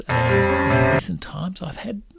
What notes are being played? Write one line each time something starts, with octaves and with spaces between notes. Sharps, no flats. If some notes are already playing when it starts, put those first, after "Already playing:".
F2
G3
C#4
C3